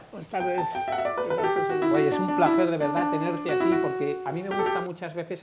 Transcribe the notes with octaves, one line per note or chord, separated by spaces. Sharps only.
G5
A5
G5
E5
F#5
E5
D5
B4
B4
A4
G4
G4
F#4
E4
F#4
D4
D4
E4
D4
D4
F#4
E4
F#4
G4
A4
G4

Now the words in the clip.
Buenas tardes. ¿Qué tal, José Luis? Oye, es un placer de verdad tenerte aquí porque a mí me gusta muchas veces